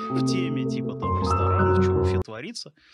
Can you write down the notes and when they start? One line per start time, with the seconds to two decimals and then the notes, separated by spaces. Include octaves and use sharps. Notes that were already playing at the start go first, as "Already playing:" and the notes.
Already playing: A3 D#6
0.10 C3
0.28 A3
0.47 C3
0.66 A3
0.85 A3
1.02 F#2 C6
1.22 F#2 D#6
1.31 E6
1.40 F#2
1.47 E6
1.59 F#3 F#6
1.77 F#3
1.96 F#2